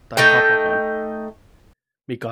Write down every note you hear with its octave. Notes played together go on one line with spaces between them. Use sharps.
A3 D#4 D#5 G5